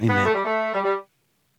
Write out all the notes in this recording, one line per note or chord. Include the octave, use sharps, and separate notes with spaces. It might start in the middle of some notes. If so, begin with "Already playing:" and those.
B3
A3
G3
A3
G3
G3